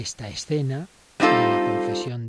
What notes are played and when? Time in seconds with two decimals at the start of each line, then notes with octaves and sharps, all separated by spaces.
1.20 G3 C4 D#4 F4 A4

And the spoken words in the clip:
esta escena de la confesión